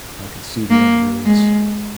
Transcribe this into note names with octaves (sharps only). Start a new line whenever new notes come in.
A#3
G#3